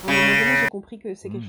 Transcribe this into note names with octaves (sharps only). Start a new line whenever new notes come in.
C#3